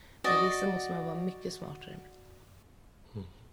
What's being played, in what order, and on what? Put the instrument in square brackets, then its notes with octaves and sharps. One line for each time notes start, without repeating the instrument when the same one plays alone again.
[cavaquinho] F#4 D5 D#5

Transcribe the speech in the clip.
Men vissa måste man vara mycket smartare med.